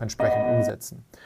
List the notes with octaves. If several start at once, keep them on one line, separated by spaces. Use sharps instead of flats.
B3 D#5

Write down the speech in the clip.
entsprechend umsetzen.